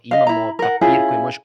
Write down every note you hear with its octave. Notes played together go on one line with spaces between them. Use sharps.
D#5 F5
E4 A#5
A#4 F#5
C#4 E4 F4 G#4